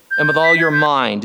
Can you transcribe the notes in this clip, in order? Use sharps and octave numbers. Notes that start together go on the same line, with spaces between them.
G6
B6
G#6
G6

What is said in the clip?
and with all your mind.